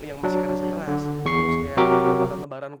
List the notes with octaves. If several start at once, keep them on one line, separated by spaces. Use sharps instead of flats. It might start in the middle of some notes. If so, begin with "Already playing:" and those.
F#3 D4
D3
E2 C#6 C7
C3 F#3 F#4 G4 A#4 D6